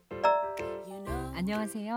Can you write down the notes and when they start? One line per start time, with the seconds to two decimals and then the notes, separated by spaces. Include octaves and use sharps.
0.24 D5 E5 A#5 E6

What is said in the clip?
안녕하세요.